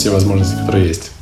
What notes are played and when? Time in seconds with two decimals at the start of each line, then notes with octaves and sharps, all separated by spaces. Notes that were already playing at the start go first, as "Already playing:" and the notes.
Already playing: G#2 D#3 A3 C#4
0.10 E5
0.40 G#2 D#3 A3 C#4 F#5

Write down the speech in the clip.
все возможности, которые есть.